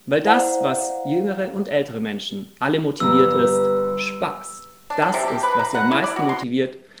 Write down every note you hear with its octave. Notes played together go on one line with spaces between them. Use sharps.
E4 C5 D5 F5 F#5 A#5
G1 G3 B4 A#5 E6
D4
D3
C3
G4
B4
A#5
F#5
E4
D5
F#4
C6